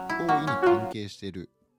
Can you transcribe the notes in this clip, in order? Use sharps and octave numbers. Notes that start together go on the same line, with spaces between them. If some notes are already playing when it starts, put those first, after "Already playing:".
Already playing: F#3 C#4
E4
A#3 F#4
C#4
F#4
F#3 F4